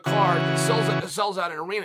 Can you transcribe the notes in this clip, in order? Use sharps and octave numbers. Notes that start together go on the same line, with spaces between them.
C#3 E3 F#4